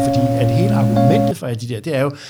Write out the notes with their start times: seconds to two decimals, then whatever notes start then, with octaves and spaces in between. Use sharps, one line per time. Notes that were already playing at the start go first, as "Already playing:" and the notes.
Already playing: C#4 C#5 F5
0.15 A#2
0.44 A#2
0.70 G#3
0.96 C#4 C#5 F5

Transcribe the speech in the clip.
fordi at hele argumentet for de der, det er jo,